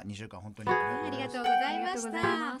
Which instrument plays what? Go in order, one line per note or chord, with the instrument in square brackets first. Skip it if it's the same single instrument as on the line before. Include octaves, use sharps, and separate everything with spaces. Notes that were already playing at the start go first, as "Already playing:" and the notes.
[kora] B3 F#4 G#4
[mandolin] F#5 G5
[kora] F4 G4 G#4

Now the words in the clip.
2週間本当にありがとうございます。ありがとうございましありがとうございたま。